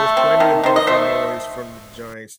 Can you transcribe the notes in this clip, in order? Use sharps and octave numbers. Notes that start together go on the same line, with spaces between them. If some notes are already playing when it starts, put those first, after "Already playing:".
Already playing: A3
C4
D#3
D#3 C5
D#5
A3 C5 E5